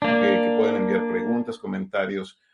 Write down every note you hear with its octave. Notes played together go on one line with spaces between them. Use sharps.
A#3 D4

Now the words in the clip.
eh, que pueden enviar preguntas, comentarios.